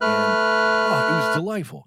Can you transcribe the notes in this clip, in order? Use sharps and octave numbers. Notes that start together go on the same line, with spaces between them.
A3 B4 F6 F#6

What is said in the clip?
And oh, it was delightful.